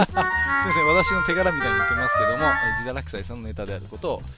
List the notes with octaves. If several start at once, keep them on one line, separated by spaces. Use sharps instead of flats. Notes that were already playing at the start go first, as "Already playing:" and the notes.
F#4
A#5
C#4
C6
A#4
A#4
G4
F5
D5
D#5
C#4
A5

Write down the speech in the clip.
すみません、私の手柄みたいに言ってますけども、え自堕落斎さんのネタであることを、